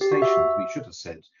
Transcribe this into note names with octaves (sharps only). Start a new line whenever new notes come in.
G4
F#4
E5